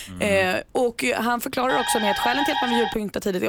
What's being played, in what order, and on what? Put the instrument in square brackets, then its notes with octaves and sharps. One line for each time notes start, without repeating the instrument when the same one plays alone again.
[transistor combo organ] G5 G#5 A#5